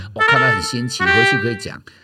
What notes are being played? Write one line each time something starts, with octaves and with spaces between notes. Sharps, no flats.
A4
A#4
A4
F#4
G4